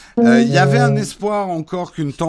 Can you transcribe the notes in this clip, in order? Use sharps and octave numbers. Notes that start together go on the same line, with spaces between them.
A#3
C#3